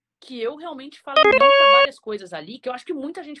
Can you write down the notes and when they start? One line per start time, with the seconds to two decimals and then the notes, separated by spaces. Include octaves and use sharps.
1.17 D#5
1.25 G#4
1.32 C5
1.40 C#5